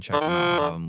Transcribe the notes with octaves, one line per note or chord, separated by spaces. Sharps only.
D3
D#3
F3
D3